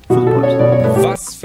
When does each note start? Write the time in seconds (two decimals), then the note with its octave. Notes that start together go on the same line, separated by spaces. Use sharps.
0.10 B2 F#4
0.27 A4
0.34 C#4
0.43 C#5
0.59 B2 D5
0.72 C#5
0.84 A3 B4
0.96 G4